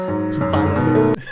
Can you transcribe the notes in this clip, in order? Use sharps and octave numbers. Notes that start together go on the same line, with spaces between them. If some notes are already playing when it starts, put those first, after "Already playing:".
Already playing: F#3
G#2
F#2
G#2
G#2
B2
D#3
A3